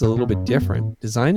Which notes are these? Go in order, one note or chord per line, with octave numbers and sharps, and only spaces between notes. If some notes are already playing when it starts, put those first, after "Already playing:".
A2
B2
F#2
B3
F#2
A2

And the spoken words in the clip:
a little bit different. Design